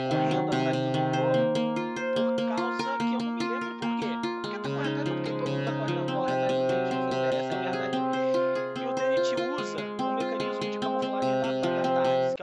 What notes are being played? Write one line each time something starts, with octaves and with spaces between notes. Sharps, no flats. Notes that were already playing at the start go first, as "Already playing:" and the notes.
Already playing: C3
D#3
F#3
C3
C3
D#3
C5
A#3
A#3
F4
C5
A#3
A#3
F4
A#4
A#3
A#3
F4
A#4
A#3
A#3
F4
G#3
C#3
D#4
F3
G#3
C#3
D#4
F3
C4
C3
C3
F#3
C4
C3
C3
F#3
G#4
C4
C5
F4
G#4
C4
C5
F4
F4
G#3
G#3
C4
F4
G#3
G#3
C4
C4
C3
C3
F3
C4
C3